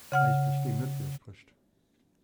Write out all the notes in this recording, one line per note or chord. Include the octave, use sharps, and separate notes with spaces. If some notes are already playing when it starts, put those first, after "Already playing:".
C#3 F#5 F6